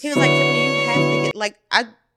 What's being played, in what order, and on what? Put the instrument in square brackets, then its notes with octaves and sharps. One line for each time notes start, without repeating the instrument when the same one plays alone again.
[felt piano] D3 F#3 B3 E4 [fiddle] C#5
[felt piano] D3 F#3 B3 E4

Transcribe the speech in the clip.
He was like, "Tiffany, you have to get like I."